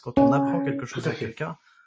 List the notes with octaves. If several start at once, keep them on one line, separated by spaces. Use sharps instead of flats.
C#4